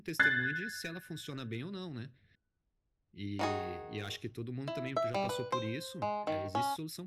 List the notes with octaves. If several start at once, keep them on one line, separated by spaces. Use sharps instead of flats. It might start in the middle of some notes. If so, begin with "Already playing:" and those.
F#6 G#6 A6 C7
D#3 F#4 G#4
E4
E5
G3
B4
C5
G#3
D#3
C#4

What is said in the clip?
testemunho de se ela funciona bem ou não, né? E, e acho que todo mundo também já passou por isso. É, existe solução